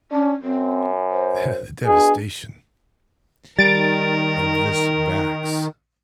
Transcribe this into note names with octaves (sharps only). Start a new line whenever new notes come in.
C#4 D4
F#2 C4
C5
B2 D4 G#4
D#3 G3 A#4 A6 D7